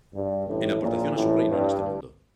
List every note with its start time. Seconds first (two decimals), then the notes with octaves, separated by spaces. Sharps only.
0.14 G2
0.47 A1 A2
0.82 A#1 A#2
1.15 A1 A2
1.49 G2